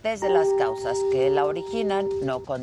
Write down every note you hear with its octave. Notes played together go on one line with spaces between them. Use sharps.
G4 A#5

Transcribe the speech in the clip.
desde las causas que la originan, no con